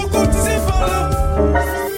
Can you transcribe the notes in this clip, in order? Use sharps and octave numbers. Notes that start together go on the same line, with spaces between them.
A3 D4 D#4 A4
C#5 G5 E6
G#3 D4 D#4
C#5 F5 A#5 F#6 A#6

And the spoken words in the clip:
Faut cotiser par-là.